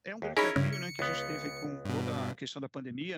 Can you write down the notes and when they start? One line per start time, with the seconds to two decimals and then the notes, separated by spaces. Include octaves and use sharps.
0.22 D#2
0.37 C#4 D#4 E4 G#4 A#4 C#5 A#5 B5
0.56 G2 C#3
0.73 C#7
0.99 C#2 B3
1.85 G2 B2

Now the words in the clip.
É um grande desafio, né, que a gente teve com toda a questão da pandemia,